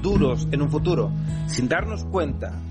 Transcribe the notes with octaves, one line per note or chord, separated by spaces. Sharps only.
D#3 D#4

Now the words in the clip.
duros en un futuro, sin darnos cuenta